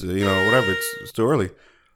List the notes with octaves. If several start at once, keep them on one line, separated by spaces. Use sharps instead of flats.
A#4 A#5